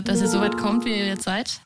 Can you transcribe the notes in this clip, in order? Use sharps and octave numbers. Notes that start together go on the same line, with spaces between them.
A#3
A#4
A4
F4
G#4